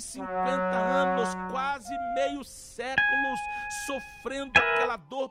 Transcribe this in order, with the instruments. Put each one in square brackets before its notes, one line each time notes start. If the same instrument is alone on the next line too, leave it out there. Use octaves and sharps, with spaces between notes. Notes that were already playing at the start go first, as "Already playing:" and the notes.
[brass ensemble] F#3
F5
[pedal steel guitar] G#5
A#4 B4 E5 G#5